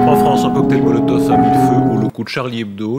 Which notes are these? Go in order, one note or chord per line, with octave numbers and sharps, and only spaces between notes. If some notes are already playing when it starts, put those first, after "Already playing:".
Already playing: B2 G#3 F#5
G#3
G#3
C#3
A3
C#3
C3 F#5
C3
C3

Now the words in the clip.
En France, un cocktail Molotov a mis le feu au locaux de Charlie Hebdo.